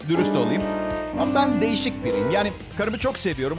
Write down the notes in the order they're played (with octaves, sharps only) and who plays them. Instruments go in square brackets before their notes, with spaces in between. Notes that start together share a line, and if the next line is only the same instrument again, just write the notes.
[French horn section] F3 A3 D#4 [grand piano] G3 D4 G#4
[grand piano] G2 C4 [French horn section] D4
[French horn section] C3 A#4 B4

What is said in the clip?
Dürüst olayım. Ama ben değişik biriyim. Yani karımı çok seviyorum.